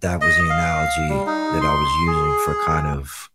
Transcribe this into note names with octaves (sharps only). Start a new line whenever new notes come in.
D#5
F5
G3
D#4
C6
G#4